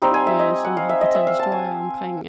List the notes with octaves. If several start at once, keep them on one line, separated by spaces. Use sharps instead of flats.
G3 C4 D#4 F5
G#5
E5
D#5
F#5
F5
E5
D#5
E5
F5
A5
G#5